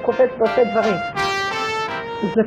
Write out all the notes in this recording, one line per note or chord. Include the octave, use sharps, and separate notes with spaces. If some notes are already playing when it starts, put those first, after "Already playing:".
Already playing: C5
A#3 F4
G3 D4 G4 F5
G3 C4 F4
G3 A#3 F4 G4
C4 G4 A4
C4 E4 G4 A#4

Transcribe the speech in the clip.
קופץ ועושה דברים. זה